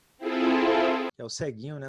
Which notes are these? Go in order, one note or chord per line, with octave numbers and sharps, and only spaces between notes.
C4 E4 F4 G#4 A4